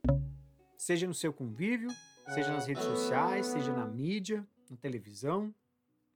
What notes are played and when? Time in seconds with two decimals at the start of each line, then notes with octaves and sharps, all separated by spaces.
0.05 B1 C#3
1.89 G#5
2.27 C#3 F#5
2.75 E3 F#3 A3 B3